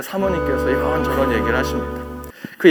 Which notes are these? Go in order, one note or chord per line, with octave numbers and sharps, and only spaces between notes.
D2 B3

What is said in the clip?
사모님께서 이런저런 얘기를 하십니다. 그